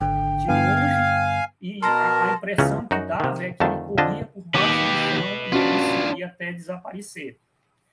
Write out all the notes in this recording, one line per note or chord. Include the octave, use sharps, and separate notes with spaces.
G#1 D3 G5
G2 D3 B3 F5 G#5
B2 A#4 A5 C6 A#6
C#2 C#3 E3 F#3 B3 C#4
F#2 D#4 F#4
C3 D#3
F2 D3 D#3 A3 A5
F2 D3 F3 D4 D#5 A5
D#2 G4 B4 D#5 D6
C#4 D4 F4 F#4